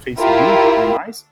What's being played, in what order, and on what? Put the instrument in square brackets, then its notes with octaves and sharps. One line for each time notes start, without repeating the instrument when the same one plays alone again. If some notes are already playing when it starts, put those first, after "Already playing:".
[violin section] E4 F4 G4 A#4